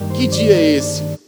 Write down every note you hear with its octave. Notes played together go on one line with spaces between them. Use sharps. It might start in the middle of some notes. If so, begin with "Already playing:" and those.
Already playing: G2 D#3 A#3 G4
C5
D5
G2 D#3 A#3
D4